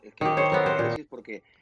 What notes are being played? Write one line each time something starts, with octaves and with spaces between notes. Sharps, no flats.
D#3 G4
C5 C#5
B3 C4 A#4
C5
A#2